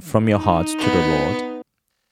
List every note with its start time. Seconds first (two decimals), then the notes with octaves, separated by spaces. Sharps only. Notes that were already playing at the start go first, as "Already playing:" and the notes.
0.23 D#4
0.78 B3